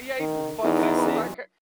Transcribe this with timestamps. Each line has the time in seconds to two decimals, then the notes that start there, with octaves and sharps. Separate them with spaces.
0.20 D#3
0.64 E2 D#4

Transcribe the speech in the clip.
e aí uhum. pode se Crescendo. voltar aque-